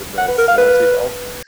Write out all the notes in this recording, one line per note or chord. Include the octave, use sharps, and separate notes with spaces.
F#5
B4
A#4
F5
B4